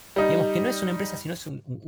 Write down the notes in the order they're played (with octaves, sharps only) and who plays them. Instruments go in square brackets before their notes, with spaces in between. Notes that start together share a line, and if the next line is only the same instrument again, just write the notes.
[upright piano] G3 D#4